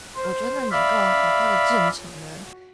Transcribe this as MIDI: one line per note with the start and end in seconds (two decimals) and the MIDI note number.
0.16 0.68 72
0.72 1.88 74
0.72 1.88 76
0.72 1.88 77
0.72 1.88 83